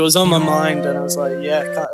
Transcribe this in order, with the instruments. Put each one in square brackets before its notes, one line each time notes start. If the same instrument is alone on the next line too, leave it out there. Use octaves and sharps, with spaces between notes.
[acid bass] D#3
[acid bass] F3 [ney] D#5
[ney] C5
C5
D5